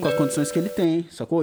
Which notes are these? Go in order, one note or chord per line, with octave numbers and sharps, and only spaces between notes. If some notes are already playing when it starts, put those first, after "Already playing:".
B4 D5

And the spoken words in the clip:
Com as condições que ele tem, sacou?